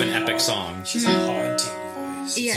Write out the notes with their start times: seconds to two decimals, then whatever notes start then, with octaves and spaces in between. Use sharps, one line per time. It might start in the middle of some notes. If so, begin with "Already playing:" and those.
Already playing: F#3 E4
1.06 F#3 E4
1.37 D#4
1.67 D#4
1.96 C#4
2.16 C#4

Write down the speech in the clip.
an epic haunt- song. She's a haunting voice. Yeah,